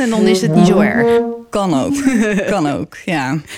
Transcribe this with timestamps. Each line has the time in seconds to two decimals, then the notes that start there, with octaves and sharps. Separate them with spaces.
0.14 F#3
0.43 D#3
0.55 F3
0.66 F#3
0.77 G#3
0.93 A#3
1.72 C4
1.88 C#4
2.03 C4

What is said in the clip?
En dan is het niet zo erg. kan ook. kan ook, ja.